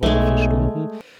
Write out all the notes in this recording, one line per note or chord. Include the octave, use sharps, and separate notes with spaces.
B1 G#3 A3